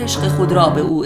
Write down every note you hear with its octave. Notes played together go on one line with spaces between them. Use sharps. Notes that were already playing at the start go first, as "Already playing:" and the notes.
Already playing: F#2 C#3
D3
F2 C#3